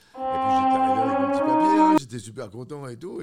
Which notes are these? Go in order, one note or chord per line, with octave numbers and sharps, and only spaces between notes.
C4
C#4
D#4